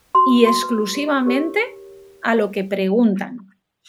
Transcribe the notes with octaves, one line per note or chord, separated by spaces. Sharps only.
F#4 C6
B4
F#4 C6
B4
D#4
G4 A#4 C#5
D#4
G4 A#4 C#5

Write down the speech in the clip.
y exclusivamente a lo que preguntan.